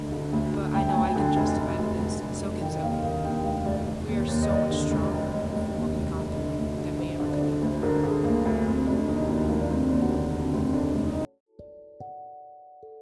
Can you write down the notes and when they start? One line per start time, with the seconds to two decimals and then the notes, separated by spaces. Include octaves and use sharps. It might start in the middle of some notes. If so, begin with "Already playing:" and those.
Already playing: D2 D3 D#5
0.12 D3
0.32 D2
0.53 D3
0.74 D2 G5
0.89 G#5
0.96 D2
1.05 G5
1.16 D3
1.21 G#5
1.36 F1
1.57 F1
1.79 F1
1.98 F1
2.20 F1
2.41 F1
2.61 D#3 G5
2.82 D#2 F5
3.03 D#3 F5
3.24 D#2 G5
3.44 F1 F5
3.65 F1 D5
3.87 F1
4.08 D#2
4.28 D#2
4.42 D#5
4.48 D#2 D5
4.70 D3
4.91 F1
5.11 F1
5.32 F1
5.52 F1
5.74 D#2
5.95 F1
6.15 F1
6.36 D3
6.57 D2
6.78 D3
6.98 D3 C5
7.20 D3
7.31 D5
7.41 D3
7.61 D2 C5
7.82 D3 A#4
8.04 D3 G#4
8.23 D2 A#3
8.45 D2
8.66 D2 C4
8.86 F1 D4
9.08 D#2 D#4
9.27 D#2 D4
9.48 F1 A#3
9.63 D4
9.69 F1 C4
9.90 D#2 D4
10.11 D3 D4
10.33 D3 C4
10.53 F1 C4
10.73 D3 D4
10.94 F1
11.05 D#4